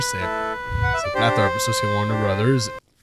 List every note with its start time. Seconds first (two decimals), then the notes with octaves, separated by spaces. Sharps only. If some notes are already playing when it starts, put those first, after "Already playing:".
Already playing: B4
0.20 A3 E4 A4
0.83 F#5
0.94 E5
1.04 D5
1.15 D4 G4 C5
2.08 D4 G4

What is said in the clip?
C'est, c'est plate un peu. Ça, c'est Warner Brothers.